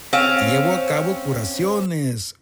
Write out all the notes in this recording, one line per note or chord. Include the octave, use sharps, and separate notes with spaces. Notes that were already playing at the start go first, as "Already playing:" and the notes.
C4 C#4 F5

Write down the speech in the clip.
y llevo a cabo curaciones